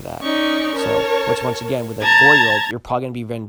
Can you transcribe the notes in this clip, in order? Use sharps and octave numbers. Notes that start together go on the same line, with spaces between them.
C#4 D#4 D5 C#6
A#4 C#5 A5
A5 A#5 G#6 A6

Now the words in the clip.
that. So, which once again, with a four year old, you're probably going to be in